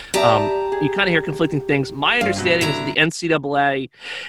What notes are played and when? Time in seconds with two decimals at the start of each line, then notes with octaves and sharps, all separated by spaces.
0.14 B3 G4 D5 E5 A5 A#5
0.72 G#4
2.21 G2 C5 D5 F5
2.36 B2 F#3 A#3
2.61 D3 E4 A#5